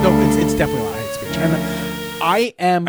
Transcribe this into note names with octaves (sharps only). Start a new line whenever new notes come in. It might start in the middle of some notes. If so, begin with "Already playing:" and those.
Already playing: D2 C#3 G3 D4 A4
A4
C#5
D2 C#3 F3 C#4 E4 A#4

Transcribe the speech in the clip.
No, it's it's definitely a lot of hate speech, and I am.